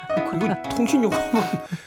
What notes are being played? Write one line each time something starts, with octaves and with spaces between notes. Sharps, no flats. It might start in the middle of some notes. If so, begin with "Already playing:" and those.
Already playing: F#4
D#5
B3 E4 E5
B3
C#3
C#3
D#4 F#4 D#5
F#4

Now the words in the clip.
그리고 통신요금은